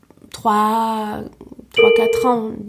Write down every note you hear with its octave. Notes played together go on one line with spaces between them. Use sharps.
A4 A#4 D7 F#7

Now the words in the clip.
3, 4 ans,